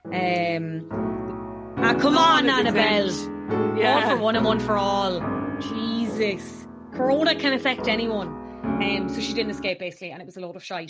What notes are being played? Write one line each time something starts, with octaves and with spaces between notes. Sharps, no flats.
G#2 E3 G#3
B1 A2 F#3 A3
D2 C#3 E3 B3 F#4
E2 D3 G#3
A2 G#3 D4 F#4 A4
B1 B2 G#3 B3
G#1 F#2 D3
E2 B2 A3
F#2 E3 G#3 D4 G#4
B1 B2 G#3 B3 F#4
D2 C#3 F#3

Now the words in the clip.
Um, ah, come No on, Annabelle. exempt. All Yeah. for one and one for all. Jesus. Corona can affect anyone. Um, so she didn't escape basically, and it was a load of shite.